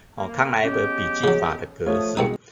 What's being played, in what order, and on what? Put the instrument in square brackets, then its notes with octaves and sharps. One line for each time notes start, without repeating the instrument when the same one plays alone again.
[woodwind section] A#3
[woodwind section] G#3 B3 G4 [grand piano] C#4
[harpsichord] C#3 F#3
[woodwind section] F3 D#6 [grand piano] A3 F4 C#5
[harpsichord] C2 C4 D#4 [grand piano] B2 G#3 C#7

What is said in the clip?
哦，康奈尔笔记法的格式，